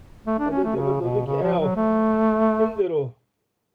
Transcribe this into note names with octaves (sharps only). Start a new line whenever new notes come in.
A3
D4
C#4
A3
C#3
B2
C#3
F3
F#3
A3